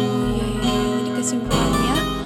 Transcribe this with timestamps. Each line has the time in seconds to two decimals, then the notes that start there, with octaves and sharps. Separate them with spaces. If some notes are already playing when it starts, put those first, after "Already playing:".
Already playing: B2 G#3 D#5
0.62 B2 G#3
1.51 C3 E3 G#3 C#5
1.73 D5
1.95 D#5